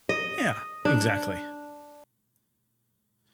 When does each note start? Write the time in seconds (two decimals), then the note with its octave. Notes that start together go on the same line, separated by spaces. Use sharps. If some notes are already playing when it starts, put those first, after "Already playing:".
0.09 D#5
0.85 D4